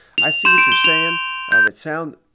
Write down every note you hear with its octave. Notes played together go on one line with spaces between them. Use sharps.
F7
C6 G6 E7
D7
G7
F7
G6